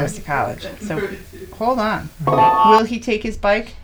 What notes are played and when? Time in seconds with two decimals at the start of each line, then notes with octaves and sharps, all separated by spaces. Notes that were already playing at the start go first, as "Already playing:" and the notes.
2.27 C#6
2.32 D#6
2.38 A5